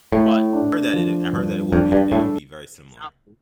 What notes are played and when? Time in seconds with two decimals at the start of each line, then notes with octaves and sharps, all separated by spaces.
0.12 A2 A3
0.53 D4
0.93 F3
1.33 G2
1.72 F2 D4
1.92 G2
2.12 A2 A4